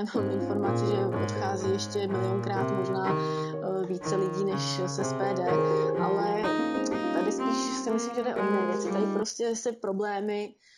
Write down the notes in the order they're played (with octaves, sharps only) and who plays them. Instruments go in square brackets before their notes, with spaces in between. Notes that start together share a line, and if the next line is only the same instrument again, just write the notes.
[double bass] G#2 [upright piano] C4 D#4
[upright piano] C#4 F4
[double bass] A#2 [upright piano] F4 G#4
[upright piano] G#4 C5
[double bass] G#2 [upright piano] A#4 C#5
[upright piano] G#4 C5
[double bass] G#2
A#2
[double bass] C3 [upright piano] G4 A#4
[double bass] D#3 [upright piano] G4 A#4
[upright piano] A#4 C#5
[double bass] D#3
C#3
[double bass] C3 [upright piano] G#4 C5
[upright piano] G#4 C5
[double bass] D#3 [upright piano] A#4 C#5
[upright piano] G#4 C5
G4 A#4
G#4 C5
[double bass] F3 [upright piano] G4 A#4
[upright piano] F4 G#4
[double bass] D#4
[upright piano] A#3 C#4
G#3 C4
[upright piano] G3 A#3 [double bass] D#4
[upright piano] C#4 F4
C#4 F4
D#4 G4
[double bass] C4
A#3
[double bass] G#3 [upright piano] G4 A#4
[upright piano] G#4 C5
G#4 C5
G4 A#4
[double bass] G3 [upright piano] F4 G#4
[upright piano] D#4 G4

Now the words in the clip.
mám informaci, že odchází ještě milionkrát možná eh, více lidí než se SPD, ale tady spíš si myslím, že jde o jiné věci. Tady prostě se problémy